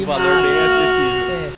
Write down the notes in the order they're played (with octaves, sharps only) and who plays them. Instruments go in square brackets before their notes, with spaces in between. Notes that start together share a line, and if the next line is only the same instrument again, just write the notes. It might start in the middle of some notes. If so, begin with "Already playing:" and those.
[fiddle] F#4 F6